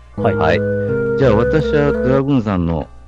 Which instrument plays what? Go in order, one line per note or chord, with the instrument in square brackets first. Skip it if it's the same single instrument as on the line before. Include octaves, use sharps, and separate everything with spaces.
[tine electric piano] G#2 [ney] B4
[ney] A#4
[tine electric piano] G#3 [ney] B4
[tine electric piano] C3 [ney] A#4
[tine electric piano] C2 [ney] B4
[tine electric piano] A3 [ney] B4
[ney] A#4
A#4
[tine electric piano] A3 [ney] B4